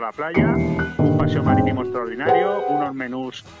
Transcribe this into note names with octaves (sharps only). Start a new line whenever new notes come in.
E1 D#2 E3 G3 C7 C#7
F#6
G2 A#2 D3 D#3 G3
E1 G#2 C4 G5
F#4
G4 G#4 B4 C5 F#5 G5